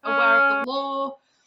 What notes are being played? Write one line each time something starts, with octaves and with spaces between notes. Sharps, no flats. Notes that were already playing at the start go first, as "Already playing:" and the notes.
C#4